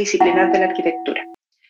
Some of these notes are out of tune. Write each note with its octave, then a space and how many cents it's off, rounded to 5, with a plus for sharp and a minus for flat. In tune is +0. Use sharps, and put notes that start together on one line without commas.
E4 +30 F#5 +0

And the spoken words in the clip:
disciplinar de la arquitectura.